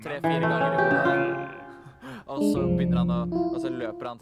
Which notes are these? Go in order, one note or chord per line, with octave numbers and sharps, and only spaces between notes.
E3
A3
C#4
G4
C#3
F4
G#3 D4
C2 F#2 F3
E4 F4